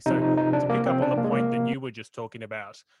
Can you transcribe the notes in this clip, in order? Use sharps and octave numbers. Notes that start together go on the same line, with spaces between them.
C3 F3 D#4
D#4
D#4
D4
A#3
C4
D4
A#3
G#3
A#3